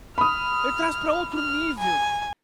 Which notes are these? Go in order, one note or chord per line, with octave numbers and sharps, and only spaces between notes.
B5 D#6 F6
F6
G#5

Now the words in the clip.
Ele traz para outro nível.